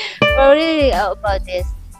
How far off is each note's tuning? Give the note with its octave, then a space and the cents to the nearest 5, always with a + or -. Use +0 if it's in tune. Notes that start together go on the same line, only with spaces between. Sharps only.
D5 +10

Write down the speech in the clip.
Really about this.